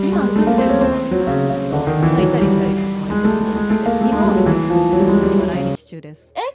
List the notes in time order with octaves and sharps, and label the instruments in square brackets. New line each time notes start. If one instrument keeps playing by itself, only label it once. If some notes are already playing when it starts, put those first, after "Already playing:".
Already playing: [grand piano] G3
G#3
A3
A#3
C4
C#4
C4
F#3
C#3
C#3
D3
D#3
E3
F#3
G3
G#3
A3
G#3
G#3
A3
A#3
A3
G#3
G3
F#3
E3
F3
F#3
G3
G#3
G3
F#3
C#3